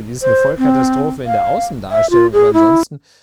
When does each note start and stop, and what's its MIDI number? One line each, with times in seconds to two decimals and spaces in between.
0.22 0.47 72
0.58 1.11 60
1.26 1.65 77
1.91 2.09 76
2.10 2.27 65
2.33 2.53 68
2.53 2.79 64